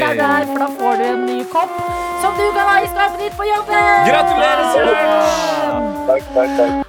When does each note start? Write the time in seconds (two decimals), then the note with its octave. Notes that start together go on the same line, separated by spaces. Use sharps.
0.20 C#4
0.48 C#4
0.78 G4
1.07 F#4
1.65 F4
3.69 F4
4.56 E4
5.00 D#4
5.43 D4
6.31 C#4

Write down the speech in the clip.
der der, for da får du en ny kopp som du kan ha i skapet ditt på jobben. Gratulerer, Sivert! Takk, takk, takk.